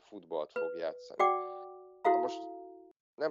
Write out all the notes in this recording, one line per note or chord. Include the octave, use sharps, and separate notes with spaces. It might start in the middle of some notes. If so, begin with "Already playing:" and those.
B4
F#4 D5 F#5 G5 D6
E4 F#4 A4 F5 A#5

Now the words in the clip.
futballt fog játszani. Na most nem